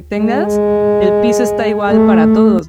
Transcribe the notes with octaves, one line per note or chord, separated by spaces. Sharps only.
G#3
A3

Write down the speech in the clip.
tengas, el piso está igual para todos,